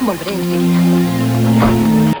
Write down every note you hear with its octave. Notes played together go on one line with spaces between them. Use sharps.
F3 C4 F4
A#2 A3 C4 F4
D#3 A3 D#4